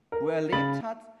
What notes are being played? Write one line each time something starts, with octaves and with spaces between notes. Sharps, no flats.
A#4
C#3 B5 A6 F#7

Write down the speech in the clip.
wo er erlebt hat,